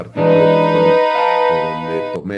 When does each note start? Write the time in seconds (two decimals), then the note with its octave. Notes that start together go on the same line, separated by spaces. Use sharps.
0.17 E3 G#3 D4 D#4 B4
1.15 F5 A5